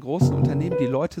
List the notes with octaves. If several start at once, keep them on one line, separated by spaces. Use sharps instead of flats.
F#1
F#1
B4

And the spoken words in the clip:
großen Unternehmen die Leute